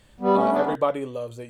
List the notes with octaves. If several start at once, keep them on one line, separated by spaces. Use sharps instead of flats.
G3 B3
A3 C#4
B3 D4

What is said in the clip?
Uh, everybody loves it.